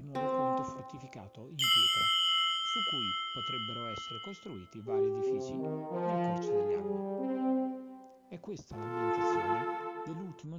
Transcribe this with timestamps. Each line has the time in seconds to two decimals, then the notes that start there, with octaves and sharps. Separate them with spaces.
0.15 C4
1.59 E6 C7 F#7 G7
4.87 G4
5.26 C3
5.59 D#3
5.91 F3
6.42 G#4
6.76 G3
7.19 C4
8.75 F4 A4